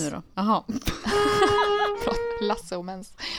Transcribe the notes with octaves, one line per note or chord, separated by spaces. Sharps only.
G#4
A#4